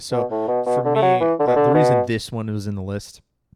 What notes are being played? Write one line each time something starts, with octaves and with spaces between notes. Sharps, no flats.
B2
A2
B2
B2
D3
A3
F#3
E3
D3
B2
D3
B2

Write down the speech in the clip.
So for me, uh, the reason this one was in the list